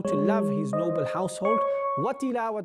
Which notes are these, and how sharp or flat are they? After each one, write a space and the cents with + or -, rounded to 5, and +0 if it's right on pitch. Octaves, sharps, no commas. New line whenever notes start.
G#3 -45 C#5 +0
C5 +0 D#5 -10
C#5 +0 C#6 +0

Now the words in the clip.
to love his noble household. وَتِلَاوَةِ